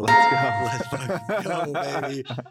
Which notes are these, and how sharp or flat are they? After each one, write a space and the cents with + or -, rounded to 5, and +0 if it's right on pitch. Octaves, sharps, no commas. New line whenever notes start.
F5 +0 A#5 +0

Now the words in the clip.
Let's go. Let's fucking go, baby.